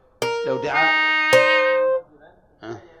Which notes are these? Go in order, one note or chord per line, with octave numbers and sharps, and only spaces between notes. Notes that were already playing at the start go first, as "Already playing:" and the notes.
A#4
D#4
C5